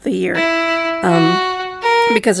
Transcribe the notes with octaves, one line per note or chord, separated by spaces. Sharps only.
E4
F#4
A#4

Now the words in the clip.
the year, um, because